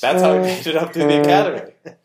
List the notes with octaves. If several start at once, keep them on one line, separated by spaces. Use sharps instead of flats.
F#3
D3